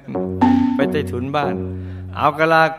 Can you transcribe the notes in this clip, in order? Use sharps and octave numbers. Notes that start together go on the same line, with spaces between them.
F#2
B3 C#4
F#2
F#2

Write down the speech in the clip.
ไปใต้ถุนบ้านเอากระลา